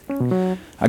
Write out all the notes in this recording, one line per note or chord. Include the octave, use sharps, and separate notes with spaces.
C#4
B2
F#3